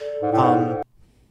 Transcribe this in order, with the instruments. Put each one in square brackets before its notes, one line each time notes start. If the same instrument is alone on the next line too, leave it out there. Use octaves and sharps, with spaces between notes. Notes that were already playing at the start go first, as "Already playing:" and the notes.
Already playing: [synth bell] A4 D5
[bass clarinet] G#2
A2
G#2